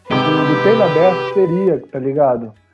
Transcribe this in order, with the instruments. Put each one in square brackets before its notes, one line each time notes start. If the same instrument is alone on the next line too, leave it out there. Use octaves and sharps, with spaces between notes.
[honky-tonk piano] G#1 C3 G#3 [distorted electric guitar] G4 [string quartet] B4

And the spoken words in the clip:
do, do treino aberto seria, tá ligado?